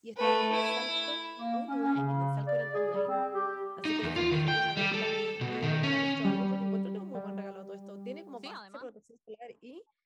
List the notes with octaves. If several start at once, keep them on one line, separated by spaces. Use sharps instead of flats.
A3 B4
E4
A#3
C#4
C#4
C#3
D5
G#4
G3
C4
G4
D#4
E2
F4
D#3
G5
G3
A4
B2
D#3
C#4
G3
G3